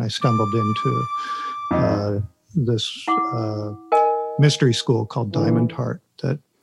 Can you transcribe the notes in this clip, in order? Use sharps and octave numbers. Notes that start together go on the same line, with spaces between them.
D6
F2 D#4
E4 F#5 D6
A#4 D#5 G#5
A#2 D3 E3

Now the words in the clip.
I stumbled into uh, this uh, mystery school called Diamond Heart that